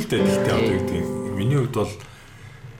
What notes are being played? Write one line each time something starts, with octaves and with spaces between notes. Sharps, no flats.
B2 D3 G3 G#3 C5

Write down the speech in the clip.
л дээ. Гэхдээ одоо юу гэдэг миний хувьд бол